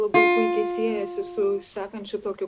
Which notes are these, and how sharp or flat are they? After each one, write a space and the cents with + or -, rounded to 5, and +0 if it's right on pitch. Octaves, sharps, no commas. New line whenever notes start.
F4 +15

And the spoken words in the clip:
labai puikiai siejasi su sekančiu tokiu